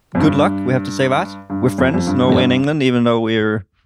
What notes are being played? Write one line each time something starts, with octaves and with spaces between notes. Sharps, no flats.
F2
G2
G2
F2
F2
G2
F2
G2